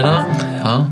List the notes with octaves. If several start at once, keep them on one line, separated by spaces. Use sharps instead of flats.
G3
G#2
D4
F3
C3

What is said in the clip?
er der. Ja,